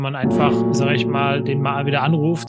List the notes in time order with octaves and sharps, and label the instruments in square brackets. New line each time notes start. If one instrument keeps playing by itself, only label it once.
[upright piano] A#2 F#3 A3